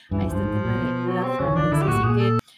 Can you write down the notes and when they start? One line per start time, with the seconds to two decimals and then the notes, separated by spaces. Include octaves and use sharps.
0.11 G2 E3
0.22 F#2
0.28 G2 F3
0.43 G#2
0.65 A#2
0.76 B2
1.07 F#3
1.23 C4
1.40 C#3 C#4
1.48 D#3
1.55 E3 D4
1.64 D#3
1.72 D3 E4
1.82 G4
1.88 A#2 F#4
1.96 A2
2.04 A#2 G#4
2.20 A4